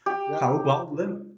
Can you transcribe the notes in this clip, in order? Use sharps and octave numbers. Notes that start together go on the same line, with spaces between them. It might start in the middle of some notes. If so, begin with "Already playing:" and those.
G4